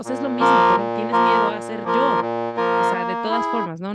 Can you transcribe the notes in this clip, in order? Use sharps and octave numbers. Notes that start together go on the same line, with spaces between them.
A#2
F3 A#3 F4 A#4
A#2
F3 A#3 F4 A#4
A#2
F3 A#3 F4 A#4
A#2
F3 A#3 F4 A#4
A#3
E4 G#4